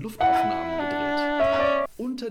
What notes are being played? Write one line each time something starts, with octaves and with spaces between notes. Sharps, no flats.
E4 F#5
D4
C#4 E5
D5